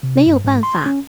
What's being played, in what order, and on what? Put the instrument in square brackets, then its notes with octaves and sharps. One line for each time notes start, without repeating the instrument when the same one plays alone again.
[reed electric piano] C3
G2
G#2
C6
C#4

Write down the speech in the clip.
没有办法，